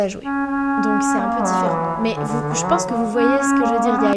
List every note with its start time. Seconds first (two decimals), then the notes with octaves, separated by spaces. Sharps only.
0.22 C#4
0.46 C#4
1.19 A#3
1.44 F#3
1.68 E3
2.16 D3
2.28 D3
2.41 D3
2.53 E3
2.65 F#3
2.89 A#3
3.14 C#4
3.37 C#4
3.62 A#3
3.74 A#3
3.87 B3
3.98 C#4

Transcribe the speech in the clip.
à jouer. Donc c'est un peu différent. Mais je pense que vous voyez ce que je veux dire. Il y a